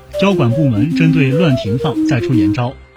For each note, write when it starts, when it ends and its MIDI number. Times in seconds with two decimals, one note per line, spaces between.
0.14 0.27 74
0.30 0.49 65
0.50 0.67 73
0.75 0.85 62
0.90 1.29 60
1.31 1.47 71
1.50 1.65 76
1.66 1.78 70
1.79 1.94 70
1.95 2.13 63
2.19 2.27 65
2.32 2.51 63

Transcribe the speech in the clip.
交管部门针对乱停放再出严招。